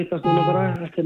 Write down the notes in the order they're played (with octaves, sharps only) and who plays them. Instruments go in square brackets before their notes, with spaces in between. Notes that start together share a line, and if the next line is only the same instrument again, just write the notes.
[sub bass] D3 [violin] G#4
[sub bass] B2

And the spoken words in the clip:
hittast núna bara eftir